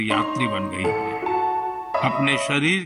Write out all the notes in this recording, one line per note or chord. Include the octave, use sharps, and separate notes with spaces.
D#4 C#5 C6 F7
A1 A4 C#7
F#4 A5
C#5 D#5 E5 B5 D#6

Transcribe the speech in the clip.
यात्री बन गई है। अपने शरीर